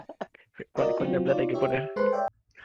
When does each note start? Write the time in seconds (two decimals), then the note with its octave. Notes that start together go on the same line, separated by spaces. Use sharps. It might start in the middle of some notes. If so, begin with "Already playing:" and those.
0.77 F4 F#4 A#4 D5 D#5
1.00 F#3 C4 D4 F4 F#4
1.26 D#4 F4 C#5 D5
1.54 G4 C#5 E5
1.96 G#3 A4 B4 C5 C6 F#6
2.13 C#5 D5 E5 G5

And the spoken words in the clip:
¿Cuánta, cuánta plata hay que poner?